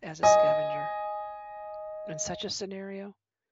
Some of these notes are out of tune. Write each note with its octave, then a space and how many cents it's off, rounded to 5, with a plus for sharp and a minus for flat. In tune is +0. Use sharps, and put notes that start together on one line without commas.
D#5 +0 G#5 +0